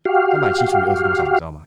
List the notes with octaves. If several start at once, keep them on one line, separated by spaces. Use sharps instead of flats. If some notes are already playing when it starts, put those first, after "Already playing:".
F#4 G4 F5